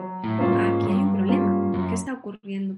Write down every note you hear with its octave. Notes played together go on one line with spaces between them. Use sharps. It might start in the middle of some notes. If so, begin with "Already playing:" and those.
Already playing: F#3
A2
G2 A#3 C#4 F4
G#2
G2 F#3
A#3 C#4 F4
F#2 F#3